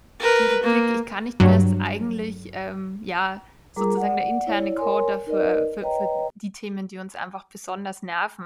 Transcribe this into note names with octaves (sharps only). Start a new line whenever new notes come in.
A#4 B4
A#3
G2 F#3
G3 F4 G#4 A#4 A#5 D6
D5 F#5
E4 C#5 D5
A#4 C#5 G#5 C6
D#4 A#4 B4 D5 D#5
B4 C#5 D#5 G5 A#5